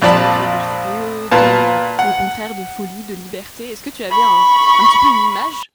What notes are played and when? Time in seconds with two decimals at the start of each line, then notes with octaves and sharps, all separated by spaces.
0.02 A#1 F2 F4 D5 A5 B5
1.31 A#2 B3 A5
1.99 F#5
4.10 B5 C#6